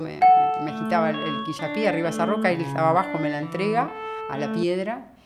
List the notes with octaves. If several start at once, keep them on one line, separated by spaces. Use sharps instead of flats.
A4 F#5
A3
C#5
D4
A3
C#3
D4
E3
A4
A3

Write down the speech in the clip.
me, me, agitaba el, quillapí arriba de esa roca, él estaba abajo, me la entrega a la piedra,